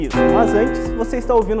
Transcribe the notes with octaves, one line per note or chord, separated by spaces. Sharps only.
B2 E3 G4 C5